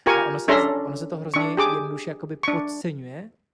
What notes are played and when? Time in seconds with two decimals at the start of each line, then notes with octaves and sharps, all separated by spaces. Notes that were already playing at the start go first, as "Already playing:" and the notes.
0.06 F4 G4 A#4 G#5 C#6
0.48 C#4 D4 A4 E5 A#5 C6
1.34 D4 C#6
1.57 G4 G#4 D6
2.43 D4 C#6